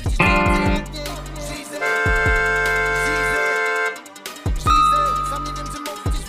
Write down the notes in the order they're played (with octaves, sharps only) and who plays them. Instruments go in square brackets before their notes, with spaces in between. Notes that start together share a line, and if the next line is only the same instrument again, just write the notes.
[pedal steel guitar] F3 G3 D4 F4
[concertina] A4 C5 F5
[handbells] D#6 E6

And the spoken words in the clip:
chcieć więcej od niej. Giselle, Giselle, Sam nie wiem czy mogę chcieć